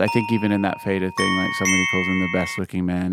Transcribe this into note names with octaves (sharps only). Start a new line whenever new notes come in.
A#5 D#7
C#6 A#6 C#7 G7
C7 C#7 E7 G7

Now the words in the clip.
I think even in that Fader thing, like somebody calls him the best looking man